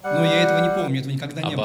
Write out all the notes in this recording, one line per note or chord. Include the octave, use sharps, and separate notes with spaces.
G3 F#5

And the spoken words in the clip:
Но я этого не помню, этого никогда не было.